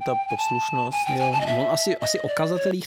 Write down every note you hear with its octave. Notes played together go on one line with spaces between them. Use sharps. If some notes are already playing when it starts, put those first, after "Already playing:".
Already playing: G5
G#5
A5
G#5
G5
G#5
A5
D#5
E5
D#5
D5
C#5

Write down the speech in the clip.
ta poslušnost. Jo, on asi, asi o kazatelích